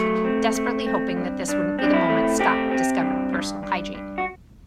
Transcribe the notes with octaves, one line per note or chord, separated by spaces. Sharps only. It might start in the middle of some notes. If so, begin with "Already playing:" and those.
Already playing: F#3 A3
C4
A3
C4
G2
G2 D4
C4 D4
E4
A3
C4 G4
C4
G2
G2
G2
G2
F#4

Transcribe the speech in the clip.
Desperately hoping that this wouldn't be the moment Scott discovered personal hygiene.